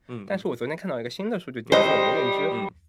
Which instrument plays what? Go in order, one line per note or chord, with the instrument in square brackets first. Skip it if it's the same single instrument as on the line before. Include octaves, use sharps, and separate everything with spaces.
[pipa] C3 D#5 [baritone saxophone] G3 [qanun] C5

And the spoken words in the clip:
嗯，但是我昨天看到一个新的数据，颠覆了我的认知。嗯